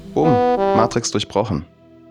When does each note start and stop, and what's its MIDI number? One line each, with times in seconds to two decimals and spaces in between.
0.23 0.54 59
0.57 0.82 55